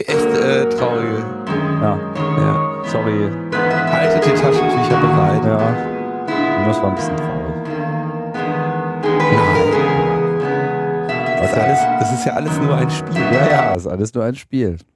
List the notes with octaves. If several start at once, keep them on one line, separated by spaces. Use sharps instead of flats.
G#2 F#3 A#3 A#4
G#2 F#3 A#3
F#2 D#3 G#3
F#2 D#3 G#3 C#5
G#2 E3 B3
G#2 E3 B3 B4
E5
E5
A#4
E2 D#3 A#3 G#4
G#4
F#4
F#4
E2 D#3 A#3 F#4
A#2 G#3 B3
A#2 G#3 B3 E4
E2 D#3 A#3
E2 D#3 A#3
E2 D#3 G#3 B3
E2 D#3 G#3 B3 G#4
B4
B4
A#4
E2 C#3 G#3 B3 G#4
E2 C#3 G#3 B3
B2 A#3 E5
E5
E5
F#5
B2 A#3 F#5
F#2 D#3 F#3 B3
F#2 D#3 F#3 B3 E5
E5
F#5